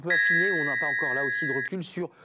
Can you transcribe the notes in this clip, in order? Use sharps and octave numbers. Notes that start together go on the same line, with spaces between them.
G#6 A#6 B6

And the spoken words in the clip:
peut affiner, on n'a pas encore là aussi de recul sur.